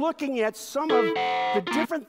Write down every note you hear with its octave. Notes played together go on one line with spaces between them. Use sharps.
E4 A4
C5 F#5
A#3 F4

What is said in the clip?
looking at some of the different